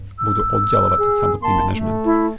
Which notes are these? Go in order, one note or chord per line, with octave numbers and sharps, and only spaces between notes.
E6
G#4
A#3 A5 C6
A3
E4